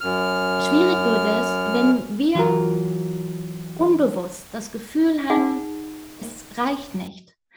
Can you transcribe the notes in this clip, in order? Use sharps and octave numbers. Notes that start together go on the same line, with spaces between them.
F#2 F6
E3 F#3 F4 A#4
D#4 F4 G#4 F#5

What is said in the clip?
Schwierig wird es, wenn wir unbewusst das Gefühl haben, es reicht nicht,